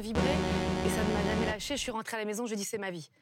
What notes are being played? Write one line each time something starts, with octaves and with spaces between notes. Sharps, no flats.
D#2 F#3